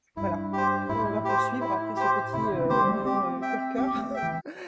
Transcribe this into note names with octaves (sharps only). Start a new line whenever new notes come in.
G2 E4
G4 C5
A2 E4
G4 C5
E4
G4 C5
C3 E4
D3
C4
A3 G4 C5
G3
A3
C4 G4
E5 G5
C4 G4
A3
E5 G5
E3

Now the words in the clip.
Voilà. On va poursuivre après ce petit euh, moment euh, cœur-cœur.